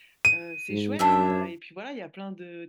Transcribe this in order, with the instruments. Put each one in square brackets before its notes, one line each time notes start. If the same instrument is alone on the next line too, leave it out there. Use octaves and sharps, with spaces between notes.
[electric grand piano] D#7
[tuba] G#2
[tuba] F#2 [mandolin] D4 E4 E5